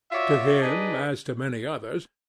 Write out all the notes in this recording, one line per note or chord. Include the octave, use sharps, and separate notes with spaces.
F4 F#4 C#5 D5 E5
D4 D#4 G#4 B4 D5 D#5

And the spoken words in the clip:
To him, as to many others,